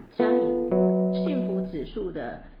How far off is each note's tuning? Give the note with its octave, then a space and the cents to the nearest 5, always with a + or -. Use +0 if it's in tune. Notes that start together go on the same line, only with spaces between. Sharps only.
B3 +0 F4 -15 A4 +0
F#3 +0 B4 +10 E5 -40